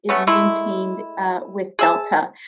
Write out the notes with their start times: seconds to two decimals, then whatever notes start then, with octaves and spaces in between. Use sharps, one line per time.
0.09 A3 B3 C#4
0.27 G#3 A3 E4
1.79 G#4 E5 A5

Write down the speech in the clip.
is maintained uh, with Delta